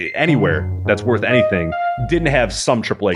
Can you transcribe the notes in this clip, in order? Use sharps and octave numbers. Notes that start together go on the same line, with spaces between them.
C7
D3
F#2
G#2
D#5
F5
G#1